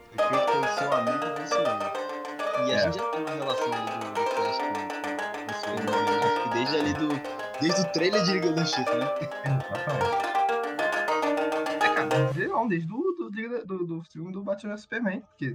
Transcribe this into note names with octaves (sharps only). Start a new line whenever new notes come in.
G#3 D#5
C3 D5
F3 A#4
G#3 G#4
F3 F5
C3 D#5
D3 D#5
A#3
D3
A#3 D5
G3 D#5
G3 D#5
D3 C5
D3
D3
G#3 D5
D#5
G#3 D5
G#3
A#3
A#3
D#3
D#3 D#5
G3
C5
D#3 A#4
G3 G#4
C3
C3
G3 A#4
C3 C5
A#4
C3
D3
D3
D3
D3
G#3
D3
G#3
G#3
D3
C5
D3 A#4
D3 A#4
D3 A#4
F3
G#3
D3
F3
D3
D3
C3 C5
G#3
C3
C3 D5
C3
F3
A#3 D#5
D#3
A#3
D#3 F5
G3 G#5
D#3 D5
C3 D5
C3
G#3
C3
F3
F3
A#3 C5
A#4
A#3
G4
G3 F4
A#3 G4
A#3
D3
G#3 F4
G#3 F4
D#3 D#4
D#3 D4
D#3
D#3
D#3 D4
D#3 G#4
D#3
D#3 C5